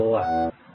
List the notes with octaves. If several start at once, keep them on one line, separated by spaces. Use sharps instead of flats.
E2 F#5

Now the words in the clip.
ตัว